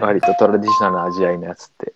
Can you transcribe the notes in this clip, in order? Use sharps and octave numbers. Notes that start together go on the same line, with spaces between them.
F5
C6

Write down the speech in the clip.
割とトラディショナルな味わいのやつって。